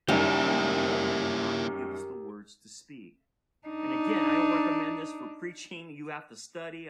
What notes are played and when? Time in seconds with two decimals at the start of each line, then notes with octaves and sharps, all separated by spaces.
0.08 F#2 D#3 G3 A#3 E4 G4 A#4
3.67 D4 D#4